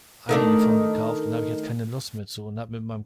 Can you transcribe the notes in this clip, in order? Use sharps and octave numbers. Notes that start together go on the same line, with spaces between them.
D#3 A3 D4